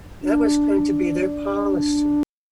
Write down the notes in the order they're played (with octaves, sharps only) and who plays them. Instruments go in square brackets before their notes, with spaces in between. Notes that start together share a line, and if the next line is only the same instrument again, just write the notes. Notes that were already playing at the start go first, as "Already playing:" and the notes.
[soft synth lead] D4